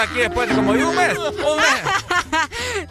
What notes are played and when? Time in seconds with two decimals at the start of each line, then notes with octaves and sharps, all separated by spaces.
0.10 D#4
0.20 F4
0.30 G4
0.39 G#4
0.50 C3 A#4